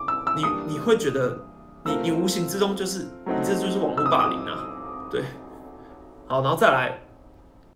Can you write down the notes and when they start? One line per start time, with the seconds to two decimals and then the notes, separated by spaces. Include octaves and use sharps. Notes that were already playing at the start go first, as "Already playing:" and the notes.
Already playing: C#3 D6
0.08 E6
0.27 E6
0.43 E3 G3 A#3 D4 D#6
1.86 A3 C4 F4 A#4 E6
3.26 F#3 A3 C4 D#4 F#4
3.97 E6
4.06 D#6
4.12 D6
4.19 D#6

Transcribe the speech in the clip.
你你会觉得，你你无形之中就是你这就是网络霸凌啊，对。好，然后再来，